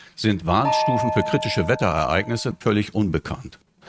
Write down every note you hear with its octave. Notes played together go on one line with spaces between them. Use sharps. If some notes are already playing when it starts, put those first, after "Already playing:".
D#5 A5 A#5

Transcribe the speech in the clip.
sind Warnstufen für kritische Wetterereignisse völlig unbekannt.